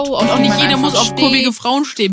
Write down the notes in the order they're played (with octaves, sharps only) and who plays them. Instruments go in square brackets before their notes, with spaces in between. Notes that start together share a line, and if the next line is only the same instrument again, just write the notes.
[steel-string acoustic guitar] C#3 F#3 G3